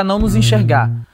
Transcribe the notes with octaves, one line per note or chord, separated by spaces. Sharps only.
C3
A#2